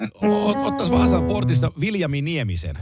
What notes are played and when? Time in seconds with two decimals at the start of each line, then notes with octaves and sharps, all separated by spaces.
0.22 G#3
0.53 C#4
0.87 E2 B3
1.35 B2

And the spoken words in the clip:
ot, ottais Vaasan portista Viljami Niemisen.